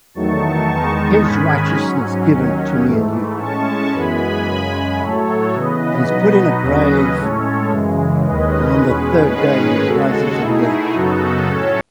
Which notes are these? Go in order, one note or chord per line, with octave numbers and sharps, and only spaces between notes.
E2 D#3 F#3 A3 D#4 A5 C#6
E2 D#3 G#3 B3 D#4
G#2 D#3 G#3 C#4 G#5 B5
G#2 F#3 C#4
D#2 D#3 F#3 C#4
G#2 E3 A3
A2 G#3 C#4 A5 C#6
F#2 E3 G#3 B3 G#5 B5
F#2 C#3 G#3
A2 F#3 A3 A4 C#5
C#3 E3 B3 B4 D#5
B2 F#3 B3 D#4
D#2 C#3 F#3 C#4 B4 D#5
A2 G#3 C#4 A4 C#5
F#2 C#3 E3 G#3
D#2 D#3 G#3 C#4 B4 D#5
E2 B2 G#3 C#4 G#4 B4
G#2 D#3 G#3 C#4 G#4 B4
D#2 C#3 G#3 F#4 A4
B2 A3 D#4 E4 G#4
F#2 C#3 F#3 B3 D#4 F#4 A4
A2 F#3 C#4 A4 C#5